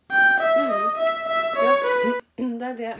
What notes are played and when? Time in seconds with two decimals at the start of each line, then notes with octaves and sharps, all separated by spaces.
0.11 G5
0.40 E5
0.69 D#5
0.97 E5
1.27 E5
1.56 C#5
1.84 B4